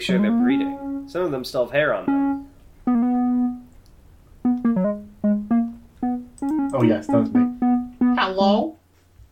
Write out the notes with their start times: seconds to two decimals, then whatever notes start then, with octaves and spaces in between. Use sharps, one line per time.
0.09 F#3
0.19 G#3
0.29 A#3
0.40 B3
0.50 C#4
2.08 C#4
2.87 B3
2.95 A#3
3.02 B3
4.45 B3
4.65 A#3
4.76 F#3
4.84 G#3
5.24 G#3
5.51 A#3
6.03 B3
6.42 C#4
6.51 D#4
6.59 C#4
6.82 D#4
7.09 C#4
7.35 B3
7.62 B3
8.01 B3
8.41 G#3